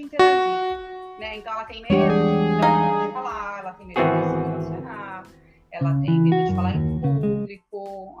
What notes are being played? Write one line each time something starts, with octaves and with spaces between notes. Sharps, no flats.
F#4
E2 G3 G#3 D4 G4 C#5 F#5
G#4
D#4 F5
G#1 E3 B3 C4 F#4 G#4
C#3
E3
F#4
F#2
D#2
C#3
G#3